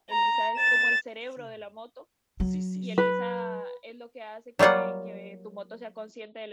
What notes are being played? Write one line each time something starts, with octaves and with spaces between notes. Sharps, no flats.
A#5
A6 E7
F#3
B4
F#3 G3 A#3 F4 F#5